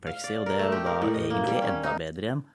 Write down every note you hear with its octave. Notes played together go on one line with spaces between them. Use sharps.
F5
D5
A#4
A3
G4
A#4
A2
D#5
A#3
G3
C#4
D#4